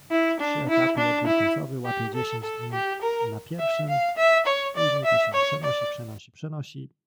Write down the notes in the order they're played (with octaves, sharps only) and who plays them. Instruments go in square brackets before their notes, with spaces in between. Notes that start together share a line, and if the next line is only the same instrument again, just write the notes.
[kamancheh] E4
D4
E4
D4
E4
G4
A4
A4
G4
A#4
E5
F5
E5
C#5
D5
E5
C#5
D5